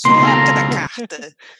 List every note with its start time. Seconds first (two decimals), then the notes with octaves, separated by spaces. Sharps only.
0.05 C#2 B2 A#3 D#4 C6
0.23 A4 F5 A#5